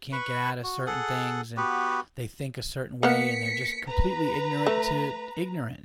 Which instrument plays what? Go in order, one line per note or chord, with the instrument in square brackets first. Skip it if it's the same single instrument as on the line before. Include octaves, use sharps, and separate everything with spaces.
[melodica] B4 B5 C#6
F#4
G#4 A4 F#5
B3 F#4 G4 B4
[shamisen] A#3 B3 [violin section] B6 C#7
[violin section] B4 A#5
[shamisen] A3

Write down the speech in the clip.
can't get out of certain things and they think a certain way and they're just completely ignorant to ignorant.